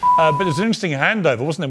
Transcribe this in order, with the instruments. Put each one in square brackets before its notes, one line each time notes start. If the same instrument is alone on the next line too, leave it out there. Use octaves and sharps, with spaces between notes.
[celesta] B5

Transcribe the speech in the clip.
Uh, but it was an interesting handover, wasn't it?